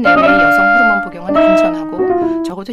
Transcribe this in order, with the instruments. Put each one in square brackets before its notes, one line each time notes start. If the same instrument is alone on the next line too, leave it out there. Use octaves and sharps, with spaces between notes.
[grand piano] D4 [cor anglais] F5
[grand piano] C#4 [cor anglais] D#5
[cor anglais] E5
[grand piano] D4 [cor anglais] F5
[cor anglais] F5
[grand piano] D4
[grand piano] D#4 [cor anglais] E5
[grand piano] F#4
F4
E4